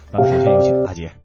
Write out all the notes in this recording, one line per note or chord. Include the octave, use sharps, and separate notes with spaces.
C3 F5
C4 D5